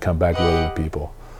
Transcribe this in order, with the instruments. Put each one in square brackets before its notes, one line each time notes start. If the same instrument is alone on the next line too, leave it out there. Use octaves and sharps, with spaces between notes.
[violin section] G4 B4 D#5 F#5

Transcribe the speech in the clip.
come back loaded with people.